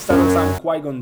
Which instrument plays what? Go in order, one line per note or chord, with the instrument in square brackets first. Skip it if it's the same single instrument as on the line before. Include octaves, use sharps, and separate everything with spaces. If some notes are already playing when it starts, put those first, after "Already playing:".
[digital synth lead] F#2